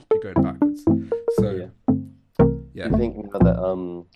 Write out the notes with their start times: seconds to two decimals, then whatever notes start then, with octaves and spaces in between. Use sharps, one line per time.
0.11 A4
0.36 F2 D3 G3 C4 E4
0.62 D4
0.87 G2 E3 A3 C4 E4
1.12 A#4
1.28 A#4
1.38 C2 A#2 G3 A4
1.88 G2 D3 A3 C4
2.39 C2 C3 E3 A3 C4 A#4
2.90 G1 F2 D3 A3
3.40 C2 A#2 F3 C4 C5